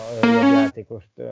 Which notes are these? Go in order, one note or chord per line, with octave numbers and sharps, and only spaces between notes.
A#3
C#4